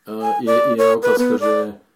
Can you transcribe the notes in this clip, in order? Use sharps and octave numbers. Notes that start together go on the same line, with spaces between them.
G#5
D5
C#5
B4
B3
D5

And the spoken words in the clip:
je, je otázka, že